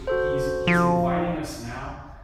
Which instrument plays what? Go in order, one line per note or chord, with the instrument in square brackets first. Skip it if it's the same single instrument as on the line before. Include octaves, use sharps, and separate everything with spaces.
[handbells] F#4 A4 C5
[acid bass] F3